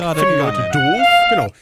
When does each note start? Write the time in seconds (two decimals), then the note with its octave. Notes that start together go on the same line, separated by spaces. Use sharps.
0.18 C#5
0.47 D#5
0.74 F#5
1.03 F5